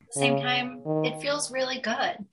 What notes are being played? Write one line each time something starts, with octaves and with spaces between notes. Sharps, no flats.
C#3
D#3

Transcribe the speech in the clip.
At the same time it feels really good.